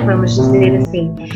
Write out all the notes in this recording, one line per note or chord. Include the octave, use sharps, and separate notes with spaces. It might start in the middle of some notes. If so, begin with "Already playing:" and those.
Already playing: A#2
C3